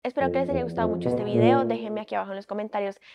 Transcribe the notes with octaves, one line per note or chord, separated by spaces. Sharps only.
F2
E2
F2
B2
A#2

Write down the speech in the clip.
Espero que les haya gustado mucho este video, déjenme aquí abajo en los comentarios